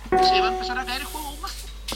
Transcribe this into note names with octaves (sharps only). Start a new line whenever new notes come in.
F#4